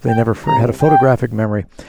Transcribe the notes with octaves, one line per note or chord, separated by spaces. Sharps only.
G5
C2 C3 A#3 A#5
G5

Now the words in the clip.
They never had a photographic memory.